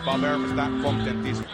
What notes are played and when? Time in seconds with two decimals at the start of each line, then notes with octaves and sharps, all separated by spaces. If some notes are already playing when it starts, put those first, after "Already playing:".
Already playing: E3
0.11 C3 G3
0.50 A2
0.87 A2
1.26 A2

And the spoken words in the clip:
Bob Arum está contentísimo.